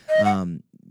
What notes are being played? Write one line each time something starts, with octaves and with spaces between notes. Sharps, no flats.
D#5
F#5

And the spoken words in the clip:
um,